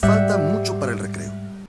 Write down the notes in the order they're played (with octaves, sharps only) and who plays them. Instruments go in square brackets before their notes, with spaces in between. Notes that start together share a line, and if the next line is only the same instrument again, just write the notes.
[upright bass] G#2 [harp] G3 E5 F#5